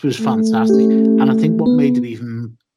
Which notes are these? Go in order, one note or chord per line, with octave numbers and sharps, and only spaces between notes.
A3
C#4 G4
B3